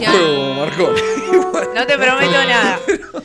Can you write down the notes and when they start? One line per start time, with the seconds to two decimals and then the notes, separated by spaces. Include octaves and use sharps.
0.07 G3 F4
0.83 A4
1.26 F#4
1.58 B4
2.21 F3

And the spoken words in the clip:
Yo no juego como Marcone. Igual, No te prometo pero- nada.